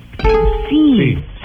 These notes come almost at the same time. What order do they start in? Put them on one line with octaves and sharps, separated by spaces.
G5 A4 G#5 G#4